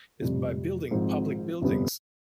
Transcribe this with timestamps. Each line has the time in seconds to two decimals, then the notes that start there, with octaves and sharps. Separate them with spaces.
0.21 F1 F2 C3 G3
0.91 G#1 G#2 F3 C4
1.62 G1 F2 C3 G3 B3